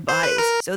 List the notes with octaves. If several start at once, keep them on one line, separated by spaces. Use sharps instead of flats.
C5
B4
A#4